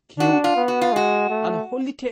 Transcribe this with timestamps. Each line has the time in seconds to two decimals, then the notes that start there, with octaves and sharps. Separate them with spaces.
0.19 D4 F#4
0.44 F4
0.56 B3
0.68 F#4
0.81 F4
0.93 G#3 F#4
1.30 A3